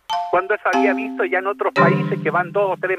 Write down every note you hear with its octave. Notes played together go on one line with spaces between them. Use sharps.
F5 A5
C4 G4 F5 G#5
D3 E3 G3 D4 G4 C#5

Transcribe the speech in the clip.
cuando se había visto ya en otros países que van dos o tres